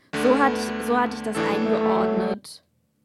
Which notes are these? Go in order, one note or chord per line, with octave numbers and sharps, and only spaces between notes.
D2 D3 A3 D4
B3
A2 E3 A3 D4 A4
F#3
A3
A3
F#3
F#3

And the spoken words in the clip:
So hatte ich, so hatte ich das eingeordnet.